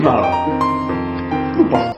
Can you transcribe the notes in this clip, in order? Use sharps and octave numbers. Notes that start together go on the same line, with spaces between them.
F2 D#5
G5
A#5
D#3 C4
C6
F2
D#3 C4 G5
A#2 F5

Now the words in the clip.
надо. Ну, пос,